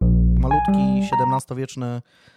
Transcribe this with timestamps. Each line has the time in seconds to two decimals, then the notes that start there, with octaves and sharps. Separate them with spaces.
0.01 A#1
0.51 G#5
0.68 G3
1.13 A#5